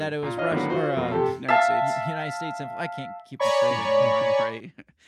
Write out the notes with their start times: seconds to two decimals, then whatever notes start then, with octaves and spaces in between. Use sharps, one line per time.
0.23 A#2
0.37 D4 F4 C#5 D#5 F6
0.51 A2 D3 D#3 F#3 A#3 B3
0.70 F4 F#4 C5
0.97 F2 B2 A#3
1.11 C3 G4 A4
1.48 E5 F5 A5
3.39 C#5 D5 G#5 A#5 B5 C#6